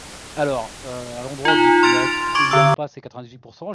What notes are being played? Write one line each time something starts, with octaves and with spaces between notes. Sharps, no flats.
D#4 F4
C6 F6 A6 D7 F7
C#6 D6 G#6 D7
D3 E6